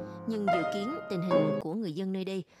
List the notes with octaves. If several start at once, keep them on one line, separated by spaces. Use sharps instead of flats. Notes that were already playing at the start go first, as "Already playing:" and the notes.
Already playing: G#2 F3 C4
F5
D#5
C3 D#3 G#3 C4 C#5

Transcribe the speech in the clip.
nhưng dự kiến tình hình của người dân nơi đây